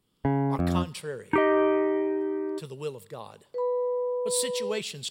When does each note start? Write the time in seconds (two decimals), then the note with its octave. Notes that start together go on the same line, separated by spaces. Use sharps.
0.25 C#3
0.59 F2
1.33 D#4 G4 D#5
3.54 B4 B5